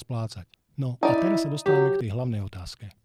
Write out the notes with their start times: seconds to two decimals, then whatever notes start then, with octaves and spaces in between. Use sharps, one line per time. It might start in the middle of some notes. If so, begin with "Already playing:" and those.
1.03 D#4 E4 D5
1.66 F#3 G4